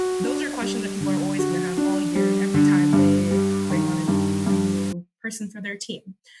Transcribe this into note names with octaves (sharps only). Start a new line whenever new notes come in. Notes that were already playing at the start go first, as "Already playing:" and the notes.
Already playing: F#4
D4
G3
D3
F#4
D4
G3
D3
G2
G3
D#3
G2
G2